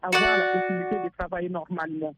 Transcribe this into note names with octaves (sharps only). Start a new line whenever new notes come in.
F#4 D5 F#5